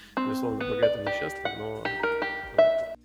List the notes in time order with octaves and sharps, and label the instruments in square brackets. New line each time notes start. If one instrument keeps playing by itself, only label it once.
[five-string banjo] C4
B3
D5
G4
F#5
G4
A#4
G4
E5